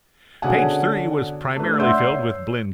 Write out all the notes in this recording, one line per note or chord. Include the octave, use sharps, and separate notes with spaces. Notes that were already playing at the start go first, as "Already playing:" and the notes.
B2 D3 C#4 G#4 F#5 G#5
A3 D4 B4
D5 E5 F#5 C6 E6 G6
C#5 C7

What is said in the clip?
Page 3 was primarily filled with Blinn